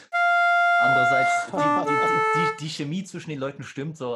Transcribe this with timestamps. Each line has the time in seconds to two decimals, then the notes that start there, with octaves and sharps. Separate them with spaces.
0.14 F5
1.57 D4
1.86 A4